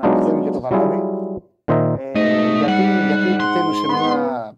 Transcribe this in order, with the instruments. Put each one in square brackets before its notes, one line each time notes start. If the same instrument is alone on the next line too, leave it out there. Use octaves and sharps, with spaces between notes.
[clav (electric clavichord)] F#3 G#3 B3 D4 D#4 F4
F#3 G3 E4 F4 G#4
A#2 D#3 C5 D#5 E5 A#5
[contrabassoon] G#2 [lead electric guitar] A3 [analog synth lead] D#5
[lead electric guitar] G3 [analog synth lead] F#5
[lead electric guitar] C6
[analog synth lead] B3